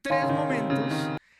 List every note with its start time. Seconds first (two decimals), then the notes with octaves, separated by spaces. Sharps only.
0.10 D#3 C#5 F5 G#5 C6
0.22 C#3
0.29 D#3
0.50 C3
0.70 C#3
0.91 D#3